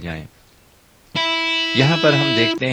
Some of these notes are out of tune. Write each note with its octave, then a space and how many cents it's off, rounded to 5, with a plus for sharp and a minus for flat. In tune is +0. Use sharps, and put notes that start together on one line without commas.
E4 -5